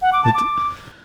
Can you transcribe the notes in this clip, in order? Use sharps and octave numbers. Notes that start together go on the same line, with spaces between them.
F#5
D6
A5
D6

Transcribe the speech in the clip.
het,